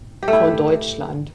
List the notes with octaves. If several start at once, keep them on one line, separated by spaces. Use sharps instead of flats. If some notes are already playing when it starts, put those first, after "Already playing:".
G4
A3
E4